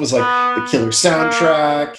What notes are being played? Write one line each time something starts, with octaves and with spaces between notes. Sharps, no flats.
B3
A#3